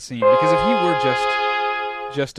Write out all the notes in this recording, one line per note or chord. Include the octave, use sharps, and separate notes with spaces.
F4 G#4 C5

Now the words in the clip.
scene because if he were just just